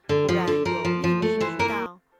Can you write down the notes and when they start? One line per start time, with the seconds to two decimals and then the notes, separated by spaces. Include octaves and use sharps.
0.09 D3
0.29 F3
0.47 D3
0.65 F3 A#4
0.85 F3
1.04 F3
1.22 A3
1.40 E3 C5
1.59 A#3 A#4